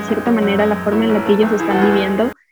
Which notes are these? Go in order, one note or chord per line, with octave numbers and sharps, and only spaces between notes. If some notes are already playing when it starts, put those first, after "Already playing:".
Already playing: F#2 G#3
B1
F#3
F#2
G#3
F#2
F#3 E4
A1
A3
B1
E3 E4 G#4
F#4 A4
E2
G#4 B4
G#3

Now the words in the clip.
cierta manera la forma en la que ellos están viviendo,